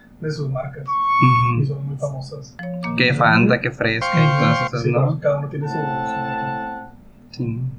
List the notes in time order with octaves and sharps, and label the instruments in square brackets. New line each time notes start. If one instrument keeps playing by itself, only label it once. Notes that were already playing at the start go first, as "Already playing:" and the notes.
[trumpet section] C#6
[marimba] F3 C#5
A#2 D#3 A#3 D6
[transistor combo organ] C5 F5 G5 C6 C#6
[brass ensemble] A2 C4 F#5 A5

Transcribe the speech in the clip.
de sus marcas. Y son muy famosas. Que Fanta, que fresca y todas esas, Sí, ¿no? Cada uno tiene su, su yoyo. Sí.